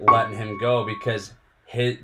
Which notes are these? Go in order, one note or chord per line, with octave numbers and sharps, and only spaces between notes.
C#6